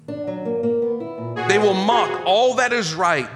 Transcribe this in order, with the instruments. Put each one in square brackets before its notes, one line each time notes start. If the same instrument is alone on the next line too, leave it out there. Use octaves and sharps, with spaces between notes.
[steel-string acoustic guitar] D4
F#3
A#3
A#3
B3
E4
A#2
[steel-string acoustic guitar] A#2 [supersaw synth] F#4 G#4
[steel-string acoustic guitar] B3
E4
[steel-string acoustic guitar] C4 [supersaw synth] F#4 G#4
[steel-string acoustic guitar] F3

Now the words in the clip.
They will mock all that is right.